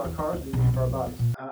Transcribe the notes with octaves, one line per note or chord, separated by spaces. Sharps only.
E2
D#3
D2
B1
B1
F2
B3
A#2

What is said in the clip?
our cars, and energy for our bodies. Uh,